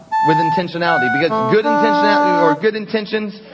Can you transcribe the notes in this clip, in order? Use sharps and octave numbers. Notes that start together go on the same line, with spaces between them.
A5
F#5
A3
D4